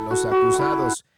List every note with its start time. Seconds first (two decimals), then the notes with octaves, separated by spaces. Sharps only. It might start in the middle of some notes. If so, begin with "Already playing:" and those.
Already playing: E4 A4
0.11 F#4
0.31 F#4
0.54 F#4
0.59 E4